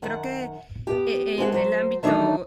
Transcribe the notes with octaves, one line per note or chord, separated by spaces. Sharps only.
F#2 D#3 F#5
B3 G4
C4 G4 G#4 F#5
F#3 C5
D#3 E3 F#3 A3 D4 D#4